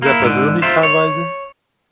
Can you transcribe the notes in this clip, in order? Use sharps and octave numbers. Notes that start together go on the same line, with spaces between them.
A#3 E4
G#2 D3
F4 C5 E5
C#5